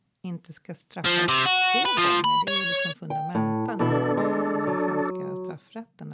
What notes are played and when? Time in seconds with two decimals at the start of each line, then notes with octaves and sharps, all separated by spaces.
1.06 F3
1.29 C3
1.46 F#4
1.85 B4
1.97 F3
2.24 B5
2.48 C#5
3.10 G5
3.35 A2
3.79 B2 E3 D4 E4 A4
4.17 G#3
4.67 F#3